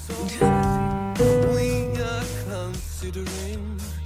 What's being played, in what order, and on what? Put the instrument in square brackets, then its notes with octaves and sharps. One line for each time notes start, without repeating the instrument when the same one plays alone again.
[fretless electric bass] G1 C#3 [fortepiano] G3
[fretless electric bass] A1 D3 [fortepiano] B3